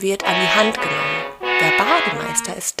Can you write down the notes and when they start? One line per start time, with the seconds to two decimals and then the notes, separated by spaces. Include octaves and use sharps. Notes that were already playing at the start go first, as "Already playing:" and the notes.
0.21 F#3 B3 C#4 E4
0.75 D2 C#3 B3
1.41 G#3 B3 F#4
1.81 E2 E3 C#4 G#4
2.12 A#3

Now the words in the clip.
wird an die Hand genommen. Der Bademeister ist